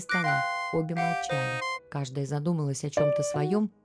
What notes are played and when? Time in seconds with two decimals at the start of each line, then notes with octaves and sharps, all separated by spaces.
0.09 D6 F#6 A#6 C7
0.24 F5 G5 C6 F#6
0.97 G4 F5 F#5
1.30 D#4 C5
1.61 C6
2.97 D5
3.34 F#4